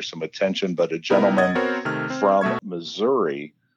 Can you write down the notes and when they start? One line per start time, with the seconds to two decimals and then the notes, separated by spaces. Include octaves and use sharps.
1.10 C3 B3 D#4 E4 A#4
1.38 F#2 D#5 F#5 D#6 G#6 A6
1.55 B3 C4 F#4 A#4 C5 C#5
1.85 C3 D#3 A3 F6
2.10 C4
2.41 B2 A3 E5 C#6 G#6